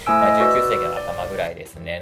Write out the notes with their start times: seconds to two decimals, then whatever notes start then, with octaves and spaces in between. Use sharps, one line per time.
0.06 A3 E4 C5 G#5 E6 D7
0.21 D#5
0.40 F#4 B4 D5 E6 F#6
0.97 D5